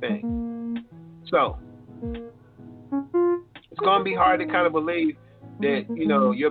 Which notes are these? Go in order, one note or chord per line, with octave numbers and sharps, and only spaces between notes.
G#3
A#3
A#3
C#4
F4
G#4
A#4
A#4
D#4
G#3
A#3
G#3
A#3
G#3